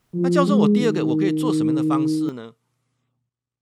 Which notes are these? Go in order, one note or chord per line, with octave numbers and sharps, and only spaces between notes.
F3
G#3
D#3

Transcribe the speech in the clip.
那教授，我第二个我可以做什么样的方式呢？